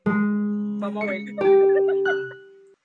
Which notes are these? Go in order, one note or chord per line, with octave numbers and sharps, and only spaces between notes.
G#3
C#7
G4
F#6